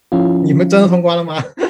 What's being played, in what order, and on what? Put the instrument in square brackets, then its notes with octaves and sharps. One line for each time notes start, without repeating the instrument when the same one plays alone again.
[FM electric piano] F3 C#4 E4 F4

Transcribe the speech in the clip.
你们真的通关了吗？